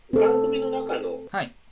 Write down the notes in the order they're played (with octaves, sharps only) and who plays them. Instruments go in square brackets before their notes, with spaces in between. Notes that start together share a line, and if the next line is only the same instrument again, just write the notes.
[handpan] C4 A4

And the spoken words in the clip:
番組の中のはい。